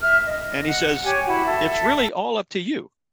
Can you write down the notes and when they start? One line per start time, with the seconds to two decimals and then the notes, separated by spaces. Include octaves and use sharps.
0.01 E5 F6
0.25 D#5
0.65 F#5
1.03 G4 C#5 G#5
1.26 E4 F#4
1.45 A4 E5